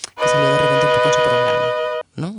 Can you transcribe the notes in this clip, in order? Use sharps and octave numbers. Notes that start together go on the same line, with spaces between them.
B4 D#5